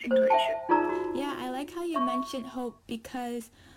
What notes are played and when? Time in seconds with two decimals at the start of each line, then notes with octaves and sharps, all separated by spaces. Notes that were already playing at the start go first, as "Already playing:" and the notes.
0.11 C5
0.30 E5 G5 A5
0.69 D#4 F4 G#4 D5 A#5 E6
0.89 F#4
1.94 E5 C#6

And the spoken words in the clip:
situation. Yeah, I like how you mentioned hope because